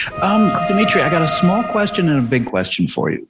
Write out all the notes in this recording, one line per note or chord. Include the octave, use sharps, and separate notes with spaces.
D#5 F5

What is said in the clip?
Um, Dimitri, I got a small question and a big question for you.